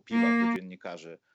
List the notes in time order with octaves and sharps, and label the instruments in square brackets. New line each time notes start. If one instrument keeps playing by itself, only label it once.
[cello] A#3